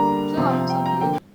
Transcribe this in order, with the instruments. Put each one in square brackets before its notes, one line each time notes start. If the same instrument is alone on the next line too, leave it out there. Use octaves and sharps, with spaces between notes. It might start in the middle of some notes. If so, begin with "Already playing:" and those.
Already playing: [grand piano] D3 G3 A#3 D4 A#5
C3 F3 C4
G5
A#5
D3 A#3 G5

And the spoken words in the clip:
sei lá, não sabe ler.